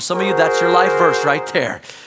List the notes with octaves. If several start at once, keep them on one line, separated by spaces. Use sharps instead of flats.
F#4 G#4 A#4 C5